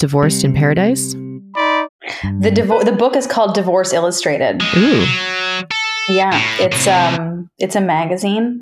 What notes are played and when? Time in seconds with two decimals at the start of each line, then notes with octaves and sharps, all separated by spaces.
0.23 C3 G3
1.56 D#4 D5 B5 C6
2.24 G2
2.71 B4
4.60 C#2 G#3
5.00 F#3
5.71 A4
6.33 A2
6.72 A2 C3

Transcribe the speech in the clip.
Divorced in Paradise? The divo- the book is called Divorce Illustrated. Ooh. Yeah, it's um it's a magazine.